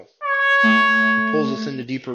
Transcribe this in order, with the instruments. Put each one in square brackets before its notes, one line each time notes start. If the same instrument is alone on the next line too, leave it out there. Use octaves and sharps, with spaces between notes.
[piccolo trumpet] C#5
[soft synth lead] A3